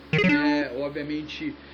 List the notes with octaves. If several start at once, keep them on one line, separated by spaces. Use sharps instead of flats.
D#3
G#4
F#3
D4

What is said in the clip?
né, obviamente